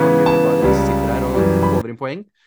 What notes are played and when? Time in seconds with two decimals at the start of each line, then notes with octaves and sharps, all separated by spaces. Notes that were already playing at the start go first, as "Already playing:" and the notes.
Already playing: C#3 E3 B3
0.26 A5
0.62 C#2 C#3 G3
1.34 F#2 E3 G3
1.63 B5